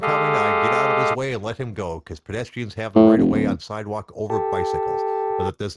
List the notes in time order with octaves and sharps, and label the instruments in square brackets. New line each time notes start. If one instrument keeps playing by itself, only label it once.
[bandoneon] G#3 G4 A4 D#5 F5
[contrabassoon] A2
F1
D1
[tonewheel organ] G4 A4